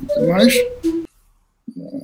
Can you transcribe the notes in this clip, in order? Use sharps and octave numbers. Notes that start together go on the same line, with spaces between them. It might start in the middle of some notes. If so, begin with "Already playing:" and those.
D5
B4
C5
C5
B4
E4